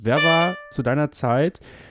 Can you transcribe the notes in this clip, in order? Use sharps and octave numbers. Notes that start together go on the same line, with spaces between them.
D5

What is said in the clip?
Wer war zu deiner Zeit